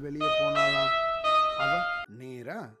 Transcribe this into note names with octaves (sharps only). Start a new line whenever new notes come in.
D#5
E5
D#5
F5